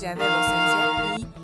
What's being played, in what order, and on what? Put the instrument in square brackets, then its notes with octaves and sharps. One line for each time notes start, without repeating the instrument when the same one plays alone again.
[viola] D#3 F5